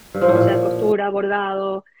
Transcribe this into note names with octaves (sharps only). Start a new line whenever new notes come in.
G2
F3
A2
A#2